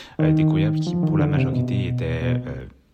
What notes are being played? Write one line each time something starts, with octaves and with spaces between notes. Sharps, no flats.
D#3
F3
D#3
D3
C3
B2
B2